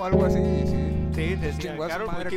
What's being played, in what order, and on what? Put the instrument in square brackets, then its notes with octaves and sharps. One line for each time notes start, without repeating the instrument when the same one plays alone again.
[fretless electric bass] D#2 F#3 G#3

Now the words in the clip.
O algo así, y sí. Sí, decía Chingó Carol madre.